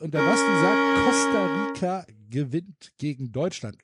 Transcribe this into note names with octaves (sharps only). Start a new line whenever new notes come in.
C#4 A#4